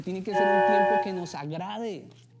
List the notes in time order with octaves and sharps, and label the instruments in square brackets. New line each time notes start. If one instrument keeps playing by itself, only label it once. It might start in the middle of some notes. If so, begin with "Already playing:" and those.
[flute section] F#4 G#5 A#5 [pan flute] D5